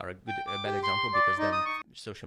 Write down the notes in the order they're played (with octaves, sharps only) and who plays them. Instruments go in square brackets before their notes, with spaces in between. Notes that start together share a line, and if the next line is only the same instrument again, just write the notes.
[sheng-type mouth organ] G5
D6
G4
C6
D5
D#4
D#6
C#6